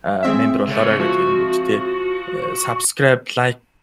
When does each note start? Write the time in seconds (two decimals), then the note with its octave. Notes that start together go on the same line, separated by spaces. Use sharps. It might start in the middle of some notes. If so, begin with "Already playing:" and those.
0.22 G#3 C4 E5
0.68 C#3 A4 C#5
1.00 F3 F#4